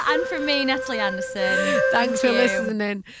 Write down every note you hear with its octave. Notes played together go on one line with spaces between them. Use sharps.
B4
C5
C5
D5
C5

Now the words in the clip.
And from me, Natalie Anderson. Thanks Thank for you. listening.